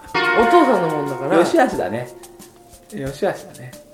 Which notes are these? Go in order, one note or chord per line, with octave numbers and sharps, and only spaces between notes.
F4 F#4 A#4